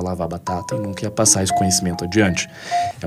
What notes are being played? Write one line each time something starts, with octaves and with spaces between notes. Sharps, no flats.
B5
C5
D#4
F5
G#5
E5
F5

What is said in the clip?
lavar batata e nunca ia passar esse conhecimento adiante. É